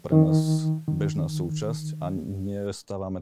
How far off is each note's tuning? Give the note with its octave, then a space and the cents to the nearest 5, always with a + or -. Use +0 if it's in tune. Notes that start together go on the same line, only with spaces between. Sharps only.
D#3 +15
D#3 -15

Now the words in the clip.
pre nás bežná súčasť a nestávame